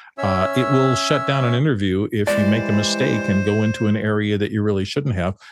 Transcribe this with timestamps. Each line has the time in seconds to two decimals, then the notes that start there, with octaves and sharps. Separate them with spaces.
0.18 C#4 C#5 E5 E6
2.27 E3 G3 G#3 E4 C5 D5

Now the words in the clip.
uh, it will shut down an interview if you make a mistake and go into an area that you really shouldn't have.